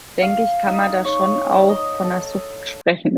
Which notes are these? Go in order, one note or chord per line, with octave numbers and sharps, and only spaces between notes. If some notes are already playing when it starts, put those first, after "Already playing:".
F5
D#4
C#5
D#5
A4